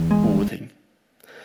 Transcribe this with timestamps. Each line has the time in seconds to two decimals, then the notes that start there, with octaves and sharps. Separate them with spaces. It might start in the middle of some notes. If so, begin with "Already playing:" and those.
Already playing: E2
0.11 G#3